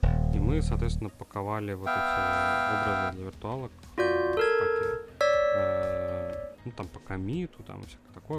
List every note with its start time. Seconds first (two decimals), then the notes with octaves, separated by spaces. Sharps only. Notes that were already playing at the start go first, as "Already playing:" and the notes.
0.03 D#1
1.86 B3 E5 F5 G5
3.98 F4 F#4 D5 G6
4.37 A4 A#4 G#6
5.21 C#5 D5 E6 B6